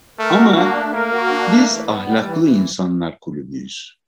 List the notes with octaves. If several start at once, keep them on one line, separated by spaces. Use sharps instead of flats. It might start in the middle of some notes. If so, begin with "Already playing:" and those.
A3 A#4
F#4
A#3 D4
A3
A#3 A#4
F#4
D4
A3
E3
B3
G3
E3
E3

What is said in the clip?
Ama biz ahlaklı insanlar kulübüyüz.